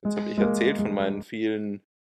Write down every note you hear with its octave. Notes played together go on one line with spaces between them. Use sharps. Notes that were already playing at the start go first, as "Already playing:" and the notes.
G#3
G#3
A#3
G#3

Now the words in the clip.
Jetzt habe ich erzählt von meinen vielen